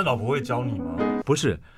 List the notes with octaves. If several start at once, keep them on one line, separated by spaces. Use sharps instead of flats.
A#3
B3
D4
C#4
B3
G#3 B3 D#4 G#4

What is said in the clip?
那老婆会教你吗？不是，